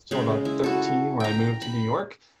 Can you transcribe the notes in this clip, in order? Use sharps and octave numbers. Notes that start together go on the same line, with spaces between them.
C#3 G#3
E4
F#4 A4
G5 A#5
B5